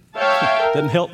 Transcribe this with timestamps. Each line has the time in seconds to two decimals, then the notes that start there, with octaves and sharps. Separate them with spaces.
0.17 C#5 E5 F5 G5 A5
0.62 A#4